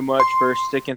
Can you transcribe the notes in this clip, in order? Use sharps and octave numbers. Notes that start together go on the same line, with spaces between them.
C6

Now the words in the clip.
much for sticking